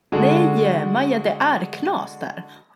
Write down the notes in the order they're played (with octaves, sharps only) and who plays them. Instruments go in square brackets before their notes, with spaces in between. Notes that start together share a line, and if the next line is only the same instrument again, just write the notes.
[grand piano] D3 G#3 F#4